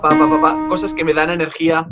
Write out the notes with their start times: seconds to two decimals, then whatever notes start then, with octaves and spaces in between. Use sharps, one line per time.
0.11 D#4